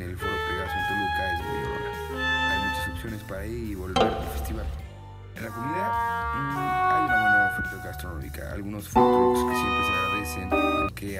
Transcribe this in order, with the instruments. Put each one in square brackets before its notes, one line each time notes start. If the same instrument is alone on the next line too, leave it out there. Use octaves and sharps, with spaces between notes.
[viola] A4
G#5
G#4 A#4
C4 A5
[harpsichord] A2 C4
[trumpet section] A#3
F#4
F#5
[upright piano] B3 F#4 [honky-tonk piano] A5 B5 C6
[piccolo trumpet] D#5
[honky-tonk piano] D4 D#4 G4 [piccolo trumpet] D#6